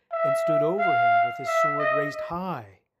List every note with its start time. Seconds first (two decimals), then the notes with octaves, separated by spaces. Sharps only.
0.12 E5
0.79 F5
1.46 E5
1.79 D#5